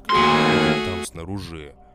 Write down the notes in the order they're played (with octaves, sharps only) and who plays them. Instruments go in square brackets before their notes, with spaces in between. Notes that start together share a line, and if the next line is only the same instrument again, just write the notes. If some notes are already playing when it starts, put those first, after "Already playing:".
[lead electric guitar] D#2 C6 [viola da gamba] A3 F#4 G#4